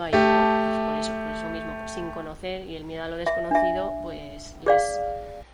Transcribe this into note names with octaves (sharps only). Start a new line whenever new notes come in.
A3 G4
E5
D4 E5
G#4 D5 F5